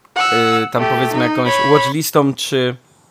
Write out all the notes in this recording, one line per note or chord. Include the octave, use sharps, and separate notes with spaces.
F#5 E6
A3 G4
D#4
C#5 B5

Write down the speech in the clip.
y, tam powiedzmy jakąś watchlistą czy